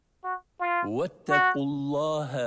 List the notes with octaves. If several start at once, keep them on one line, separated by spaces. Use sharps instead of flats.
F#4
F4
F#4